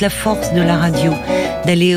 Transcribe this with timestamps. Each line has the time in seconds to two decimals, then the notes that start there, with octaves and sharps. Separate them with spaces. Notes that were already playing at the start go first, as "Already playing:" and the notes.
0.09 A2
0.26 G#3 B3 D4
0.42 A2 E5
0.59 G#3 B3 D4
0.76 A2
0.93 F#3 B3 D4
1.11 A2 G#5
1.27 F#3 B3 D4
1.44 E3 E5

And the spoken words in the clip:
la force de la radio d'aller